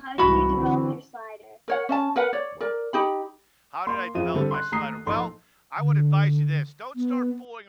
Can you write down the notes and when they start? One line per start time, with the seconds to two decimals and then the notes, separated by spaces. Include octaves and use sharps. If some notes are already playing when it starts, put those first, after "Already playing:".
0.18 C2 G#2 E3 F#4 B5
0.56 D3 E3 C4
1.68 A#4 C#5 F#5
1.89 C#4 D#5 A5
2.16 A#4 B4 F#5
2.33 C#5 D5
2.61 A#4 D5
2.93 D#4 G4 B5
3.87 A#3 C6
4.15 F2 F4 G#4 D#7
4.34 D3 G3 C4 A4
4.51 C6 F#6
4.72 D#2 A3 A#5 D#6 C7
5.06 A#1 D#4 A4 C6
5.78 D3
6.95 B3